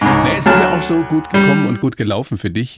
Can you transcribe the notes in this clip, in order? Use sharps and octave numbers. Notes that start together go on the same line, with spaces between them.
C#2 G#2
D2 F#3 A5 F6
G3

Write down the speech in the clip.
Naja, es ist ja auch so gut gekommen und gut gelaufen für dich.